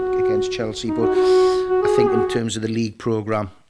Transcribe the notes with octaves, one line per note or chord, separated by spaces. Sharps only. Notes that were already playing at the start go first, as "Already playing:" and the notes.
Already playing: F#4
D#4
F#4
F#4
F#4
G#4
G#4
F#4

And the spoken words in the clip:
against Chelsea, but I think in terms of the league programme,